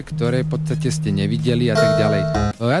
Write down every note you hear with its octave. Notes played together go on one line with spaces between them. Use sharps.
D#3
A3 A#4
C#2 G#2